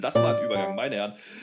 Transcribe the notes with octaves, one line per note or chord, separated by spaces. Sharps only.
A#2 D5
G3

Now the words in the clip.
Das war ein Übergang, meine Herren.